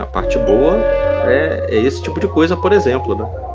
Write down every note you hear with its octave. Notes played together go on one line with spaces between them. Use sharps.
D4 C#5